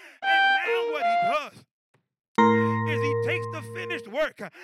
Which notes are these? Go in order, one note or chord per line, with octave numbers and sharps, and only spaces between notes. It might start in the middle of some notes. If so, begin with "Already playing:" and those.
G5
A#4
F5
A2 A#4 C6 A#6